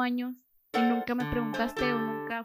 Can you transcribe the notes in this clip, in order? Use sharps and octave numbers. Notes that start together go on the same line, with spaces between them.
A4 A#4 C5 D5 F#5
D3
G#3 A3 C5
D3 G4 A4